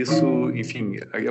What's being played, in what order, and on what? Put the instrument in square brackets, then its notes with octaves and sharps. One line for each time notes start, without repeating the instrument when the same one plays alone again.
[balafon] D#3 E3 D#4 E4 C#5 F5